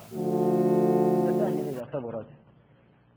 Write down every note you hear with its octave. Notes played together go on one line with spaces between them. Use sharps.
D3 F3 A3 F#4